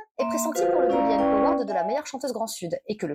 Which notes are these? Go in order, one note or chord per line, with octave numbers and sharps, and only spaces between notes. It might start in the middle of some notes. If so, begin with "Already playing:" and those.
A#3 E5 C6
F4 F#4 B4 C5 F5
C#4 E4 D5 F5 A#5
C#4 E4 B4 D5 G5 C#6
E5 G#5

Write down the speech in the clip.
est pressentie pour le Body Award de la meilleure chanteuse Grand Sud et que le